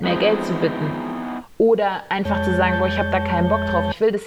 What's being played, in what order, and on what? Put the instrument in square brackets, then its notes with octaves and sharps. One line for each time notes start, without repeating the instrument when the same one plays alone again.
[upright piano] F3 G#3 C4 [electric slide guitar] B3 D#4 E4
[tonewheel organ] F2 G#3 C#5 A5 G6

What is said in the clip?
mehr Geld zu bitten oder einfach zu sagen, boah, ich habe da keinen Bock drauf, ich will das